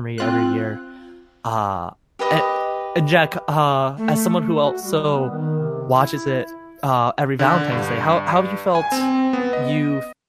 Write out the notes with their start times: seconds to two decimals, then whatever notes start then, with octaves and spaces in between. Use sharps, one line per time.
0.18 C4 F4 F#6
2.19 G4 B4 D#5 D#6
3.97 A3
4.62 F#4
4.82 G3
5.13 B3
5.31 D#3
5.59 C3
5.94 E4
7.39 D3
7.71 G2
8.75 G#5
8.92 C4
9.33 B3
9.53 D#5